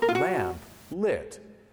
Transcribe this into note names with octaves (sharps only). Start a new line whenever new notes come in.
A#4
F4
F#4